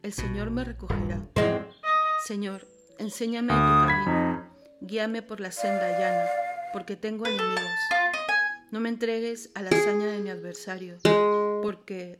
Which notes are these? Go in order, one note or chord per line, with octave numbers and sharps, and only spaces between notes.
A#1 B2
D#1 G2 A#2
E2 G#2 F3 F#3 G#3 C4
D#5
D2 D#6
B5 G#6 B6
F2 D#4
D5 F5
B4
A4
A5
F4
D#5
G#5
G#4
G#3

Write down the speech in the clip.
el Señor me recogerá. Señor, enséñame tu camino, guíame por la senda llana, porque tengo enemigos. No me entregues a la hazaña de mi adversario, porque